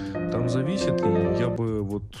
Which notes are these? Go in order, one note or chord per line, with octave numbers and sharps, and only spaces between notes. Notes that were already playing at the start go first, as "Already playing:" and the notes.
Already playing: G2
F3 D#5
C4 D5
D5
C4
D5
F3 C5
F3 A4
D#5
G3 D5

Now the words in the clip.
Там зависит, и я бы вот...